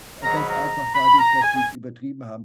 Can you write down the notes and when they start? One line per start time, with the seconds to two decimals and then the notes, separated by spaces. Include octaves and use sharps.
0.23 G#2 D#3 F#3 A#5
0.36 B5
0.49 A#5
0.95 B5
1.18 A#5
1.42 G#5
1.56 G#5